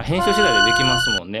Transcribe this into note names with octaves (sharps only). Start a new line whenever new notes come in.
F4 F#6